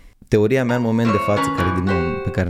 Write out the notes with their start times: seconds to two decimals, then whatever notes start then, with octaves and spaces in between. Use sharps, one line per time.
0.69 A#5
1.05 E2 C5 C#5
1.36 D#3 C#4 B4 A#5
1.57 B2 E3 F3
1.87 F#4 G4 C5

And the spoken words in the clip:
teoria mea în moment de față, care din nou, pe care